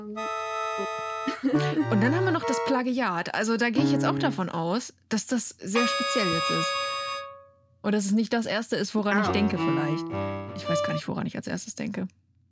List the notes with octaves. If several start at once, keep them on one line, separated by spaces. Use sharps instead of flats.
A4 E5 D#6
D3 F#4 D5
A#2 G4 A#5
A#4 E5 C#6
C#3 D#4
C#5 D#6
F#2
E3
G2
D5